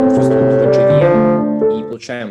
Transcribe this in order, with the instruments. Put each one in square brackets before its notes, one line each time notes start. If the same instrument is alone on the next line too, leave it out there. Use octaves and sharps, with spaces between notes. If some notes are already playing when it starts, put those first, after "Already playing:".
Already playing: [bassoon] A2 [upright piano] C4
[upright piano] C3
[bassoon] A2
[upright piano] C3
[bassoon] G3 [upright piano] A4
[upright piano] D3
[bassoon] F3
[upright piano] A3
D4
A4